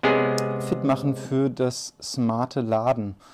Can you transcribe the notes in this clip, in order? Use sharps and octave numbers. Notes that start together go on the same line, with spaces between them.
C3 G#3 B3 C#4 G#4